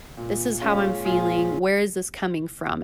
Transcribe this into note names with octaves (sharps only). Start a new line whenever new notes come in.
A#2
G#3 C#4 F4
A#2 F4 G#4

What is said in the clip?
This is how I'm feeling. Where is this coming from?